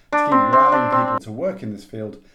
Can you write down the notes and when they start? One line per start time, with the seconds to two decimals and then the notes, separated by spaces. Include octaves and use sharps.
0.12 D4
0.32 C4
0.53 C4
0.72 D4
0.92 C4